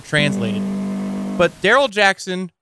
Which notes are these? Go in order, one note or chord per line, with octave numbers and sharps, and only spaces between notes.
G3 B3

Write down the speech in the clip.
translated. But Darrell Jackson